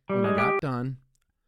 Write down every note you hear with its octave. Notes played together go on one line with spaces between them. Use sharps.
G3
G#3
G4